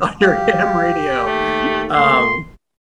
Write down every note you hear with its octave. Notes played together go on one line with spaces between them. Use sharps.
F#3 G3 G4 F5
D#2 A3
A3 A#3 C6